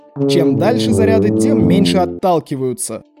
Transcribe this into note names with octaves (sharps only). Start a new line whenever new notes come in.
C#3
A2
G2
A2
F2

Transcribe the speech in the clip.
Чем дальше заряды, тем меньше отталкиваются.